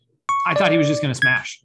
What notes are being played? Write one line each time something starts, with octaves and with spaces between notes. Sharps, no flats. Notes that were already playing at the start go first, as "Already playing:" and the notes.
C#6
D5
G#6